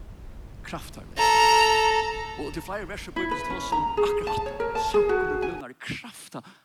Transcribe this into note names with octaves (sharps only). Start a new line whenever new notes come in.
A4 A#5
E4
B4
C#4
A#5
G#4
A5
C#5
A#4
A5
G#4
F#4
G#5